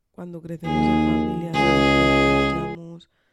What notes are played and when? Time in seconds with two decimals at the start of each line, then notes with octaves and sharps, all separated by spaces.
0.64 D#2 G#4
1.54 C#2 G#4